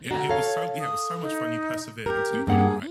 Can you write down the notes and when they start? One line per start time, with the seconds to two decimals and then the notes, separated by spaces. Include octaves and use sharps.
0.11 D3 F#4 A#5
0.29 A4 C#5 F5
0.80 D#6
1.22 D#4
2.06 G4 A#4
2.47 G2 A#3 G#4 F#5